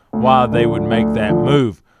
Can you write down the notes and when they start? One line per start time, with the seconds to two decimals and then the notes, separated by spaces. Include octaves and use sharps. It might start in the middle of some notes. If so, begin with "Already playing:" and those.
0.13 D2
0.52 D3 F3
0.91 D2
1.29 D3 F3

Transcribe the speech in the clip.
why they would make that move.